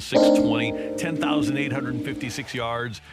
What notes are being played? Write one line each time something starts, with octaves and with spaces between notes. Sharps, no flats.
A3 C4 D4 D#4 G4 A#4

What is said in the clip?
620, 10,856 yards